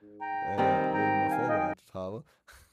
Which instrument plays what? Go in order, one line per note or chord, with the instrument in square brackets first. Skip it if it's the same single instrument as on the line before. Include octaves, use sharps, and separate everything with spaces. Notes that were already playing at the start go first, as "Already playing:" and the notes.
Already playing: [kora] G#2
[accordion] G5 A#5
[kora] D#3 G3 C4 [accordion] G5 A#5
[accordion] G5 A#5
F5 G#5
D#5 G5